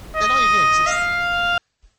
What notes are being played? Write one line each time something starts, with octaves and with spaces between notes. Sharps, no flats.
D#5
F5